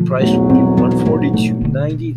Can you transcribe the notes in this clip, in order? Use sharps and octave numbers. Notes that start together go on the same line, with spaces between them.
B1 E2 G#2 F#3